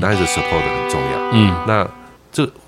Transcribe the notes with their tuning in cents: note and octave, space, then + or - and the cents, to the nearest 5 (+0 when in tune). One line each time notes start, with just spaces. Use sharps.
B3 +0 G4 +0